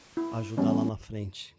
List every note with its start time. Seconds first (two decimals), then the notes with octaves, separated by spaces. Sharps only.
0.17 E4
0.57 E3 G3 B3 C#4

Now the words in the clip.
ajudar lá na frente?